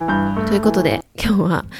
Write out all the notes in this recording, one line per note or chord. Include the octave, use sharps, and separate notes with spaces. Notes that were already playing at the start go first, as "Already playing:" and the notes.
Already playing: E3
G2 G6
A3
E3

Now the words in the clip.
ということで今日は